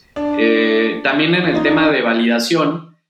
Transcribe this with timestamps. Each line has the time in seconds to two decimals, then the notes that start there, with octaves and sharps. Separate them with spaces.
0.16 D4
1.44 F4
1.56 D#4
1.66 D4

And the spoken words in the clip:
Eh, también en el tema de validación,